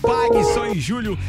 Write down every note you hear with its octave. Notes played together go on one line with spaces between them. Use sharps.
A#4
A#4
G#4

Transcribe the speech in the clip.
pague só em julho.